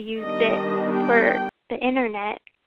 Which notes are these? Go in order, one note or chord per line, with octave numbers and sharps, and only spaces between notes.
D#3 G3 B3 D4 D#5
G5